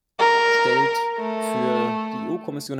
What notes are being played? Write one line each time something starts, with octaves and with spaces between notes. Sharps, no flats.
A#4
A3